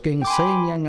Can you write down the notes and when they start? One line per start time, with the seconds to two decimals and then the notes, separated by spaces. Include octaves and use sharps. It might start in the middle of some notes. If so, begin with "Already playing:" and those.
0.22 G5
0.25 D6
0.27 C6
0.30 G#5
0.33 B5